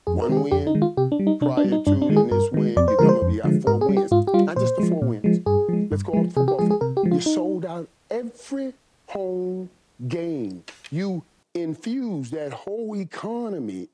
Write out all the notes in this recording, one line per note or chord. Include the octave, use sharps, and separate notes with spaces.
F2 G#4
A#4
D#3 G#3 G4
G#4
F2 G4
D#4
D#3 G#3
F4
C3 G4
D4
G3
D#4
C3 D4
D4
G3
D#4
G2 D4
D4
D#3 G#3
G#4
G2 A#4
D#3 G#3
F2 D5
C5
D3 F3 G#3 A#4
C5
F2
D3 F3 G#3
G#2 A#4
G#4
G3
G4
G#2 F4
G4
G3 F4
A#2 C5
F3 G#3
A#2
F3 G#3
G2 G#4
F3 G#3
G2
F3 G#3
C3 G#4
G4
F3 G#3 G#4
G#4
C3 A#4
G4
F3 G#3
F4
D#4